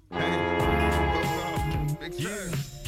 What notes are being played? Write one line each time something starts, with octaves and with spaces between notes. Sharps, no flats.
F2 E4 G#4